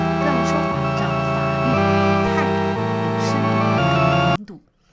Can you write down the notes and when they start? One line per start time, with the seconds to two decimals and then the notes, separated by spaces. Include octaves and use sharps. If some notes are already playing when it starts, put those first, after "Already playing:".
Already playing: E2 E3 G3
0.21 C#5
0.71 E2 C#3 G3
0.84 E5
0.97 F5
1.10 E5
1.73 G2 E3 G3 D5
2.25 A#4
2.75 A2 E3 G3 A#4
3.27 C#5
3.44 C#5
3.60 D5
3.78 E2 C#3 F3 F5
3.95 E5
4.12 F5